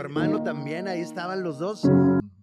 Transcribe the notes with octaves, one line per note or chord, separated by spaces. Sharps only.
D#3 A#3 D#4
F#2 C#3 F#3 C#4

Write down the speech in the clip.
hermano también, ahí estaban los dos.